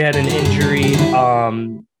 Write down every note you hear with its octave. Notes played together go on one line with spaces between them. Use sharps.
G2 A4
F4
D3 F#3 F#4
G4
G2 G#4
D3 F#3 A4
G2
G4
G#4
D3 F#3
E4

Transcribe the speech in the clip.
had an injury. Um,